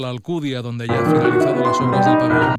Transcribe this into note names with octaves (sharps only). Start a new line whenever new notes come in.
A#2
D#3
F#4
E4
B3
C6
B2
G3
D#4
A#1
A#5